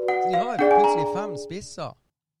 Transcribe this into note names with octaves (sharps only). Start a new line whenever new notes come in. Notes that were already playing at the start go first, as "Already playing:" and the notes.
Already playing: F#4 B4 D5
F#5
F5
D4 G#4 D5 F#5
G#5
A#5